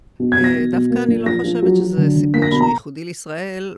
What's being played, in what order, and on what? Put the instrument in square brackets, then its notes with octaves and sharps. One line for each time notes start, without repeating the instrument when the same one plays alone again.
[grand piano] B2
G#6
B2
A#6
B2
B2
A#3
A#2
F3 A#6
F3
F#3
F#3
D3
D3
A#3 B6
A#6
B2 B5
A#5